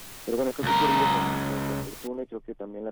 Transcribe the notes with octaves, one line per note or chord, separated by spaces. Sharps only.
C#2 A#4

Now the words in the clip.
pero bueno, creo que he corrido con, con, con, fortuna y creo que también la